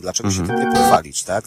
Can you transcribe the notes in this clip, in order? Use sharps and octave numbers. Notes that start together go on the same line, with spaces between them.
A#3 F#4 G5
B3 G4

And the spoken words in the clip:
Dlaczego się tym nie pochwalić, tak?